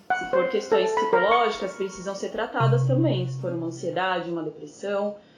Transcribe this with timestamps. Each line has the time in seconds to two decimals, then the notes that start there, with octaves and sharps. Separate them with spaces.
0.10 F#5
0.33 C5
0.72 A4
0.97 B5
1.13 A#4
1.31 C#6
2.60 C3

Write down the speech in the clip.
Se for questões psicológicas, precisam ser tratadas também. Se for uma ansiedade, uma depressão